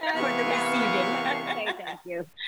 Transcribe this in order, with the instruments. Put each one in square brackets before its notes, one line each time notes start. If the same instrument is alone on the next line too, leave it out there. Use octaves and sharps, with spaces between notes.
[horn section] C3 E3 F5 [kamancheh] B3 C#6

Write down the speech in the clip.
for the yeah, receiving. well, I say thank you?